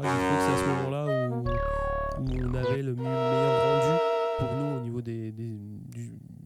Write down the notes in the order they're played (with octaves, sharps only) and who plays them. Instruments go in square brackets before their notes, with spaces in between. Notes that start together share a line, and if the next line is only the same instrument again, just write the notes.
[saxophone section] F#2
[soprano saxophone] D#5
A#3
[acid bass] D1 [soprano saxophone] C#5
[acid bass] E1
[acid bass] A#2 [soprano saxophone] B4
[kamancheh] A#4 E5